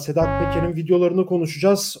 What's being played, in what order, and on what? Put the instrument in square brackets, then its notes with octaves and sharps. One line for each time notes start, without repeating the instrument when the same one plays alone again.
[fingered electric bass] G1 [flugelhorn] C#4